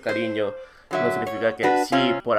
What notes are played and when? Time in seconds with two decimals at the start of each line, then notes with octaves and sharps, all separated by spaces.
0.09 C5
0.91 D3 F#3 E5
1.27 C#5
1.63 D4 F#4 B4
1.92 C3 C4 C#4 F4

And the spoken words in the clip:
cariño. No significa que si por